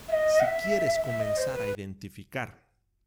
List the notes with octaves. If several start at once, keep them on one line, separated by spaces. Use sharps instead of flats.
E5
D#5
F#5
E5
E5
D#5
C5
B4